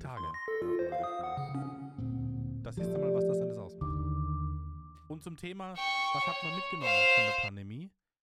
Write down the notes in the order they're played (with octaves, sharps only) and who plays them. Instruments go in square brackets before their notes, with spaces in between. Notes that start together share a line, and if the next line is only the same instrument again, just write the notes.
[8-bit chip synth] C6
A#6
A4
F4
C5
F5
D#6
F#5
C#3
C#4
[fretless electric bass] D1 A#2 C4
[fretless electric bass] F3 A3 [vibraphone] G4 D5
[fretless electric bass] D#2 D3 D#3 [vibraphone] D6
[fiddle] G5 C#6
C#5
C5 F5